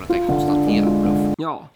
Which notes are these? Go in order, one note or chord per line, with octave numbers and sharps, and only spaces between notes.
F4
D3
D4
G#3
F4
D3